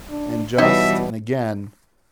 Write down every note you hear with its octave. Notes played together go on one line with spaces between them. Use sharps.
D4
B2 E3 G3 D#4 C#5 D#5 E5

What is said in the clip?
and just, and again,